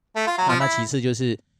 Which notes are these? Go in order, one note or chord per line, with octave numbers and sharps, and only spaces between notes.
A3
F4
F#3
F3
E4